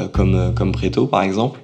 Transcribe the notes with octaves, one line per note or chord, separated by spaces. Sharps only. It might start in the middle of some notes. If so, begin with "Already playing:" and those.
C#2 A#2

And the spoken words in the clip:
comme, comme Préto, par exemple.